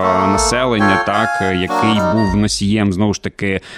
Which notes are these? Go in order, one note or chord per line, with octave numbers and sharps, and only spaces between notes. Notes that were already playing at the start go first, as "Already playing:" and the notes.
A3 A#3 A4
F4 A4 C#5 G5
F5 G#5
F#3 A#3 D4 F#4
G3 D#4
A#5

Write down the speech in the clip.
населення, так який був носієм знову ж таки